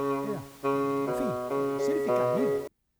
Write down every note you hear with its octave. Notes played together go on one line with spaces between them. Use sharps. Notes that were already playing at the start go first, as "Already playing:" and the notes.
Already playing: C#3
C#3
B2
C#3
C#3
B2
C#3